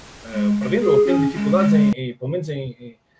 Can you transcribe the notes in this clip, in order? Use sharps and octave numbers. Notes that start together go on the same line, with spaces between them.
G#3
G#3
G#4
C#4
G#3
G#3